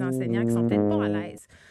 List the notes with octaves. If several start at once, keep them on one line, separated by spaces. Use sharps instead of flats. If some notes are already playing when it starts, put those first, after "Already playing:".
Already playing: C3
A#2
G#2